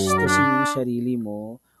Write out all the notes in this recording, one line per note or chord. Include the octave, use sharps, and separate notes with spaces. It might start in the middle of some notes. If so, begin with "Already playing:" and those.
D5
A#4
D4